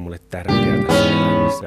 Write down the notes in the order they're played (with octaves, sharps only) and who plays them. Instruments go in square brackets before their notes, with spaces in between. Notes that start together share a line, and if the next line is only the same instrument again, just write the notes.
[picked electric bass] C#2 G2 A#2 [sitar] G4
[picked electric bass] E2 G#2 [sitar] B3 C#4